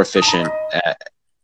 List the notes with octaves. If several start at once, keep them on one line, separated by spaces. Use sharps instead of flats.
D#6
A5
A#5
B5
D#5